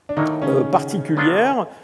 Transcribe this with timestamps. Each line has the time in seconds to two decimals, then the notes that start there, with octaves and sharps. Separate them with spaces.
0.09 D4
0.17 A2 D#3 F#3 A#3 D#4
0.42 C#3 C#4
1.17 F#3 B3 D4 F4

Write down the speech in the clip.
euh, particulière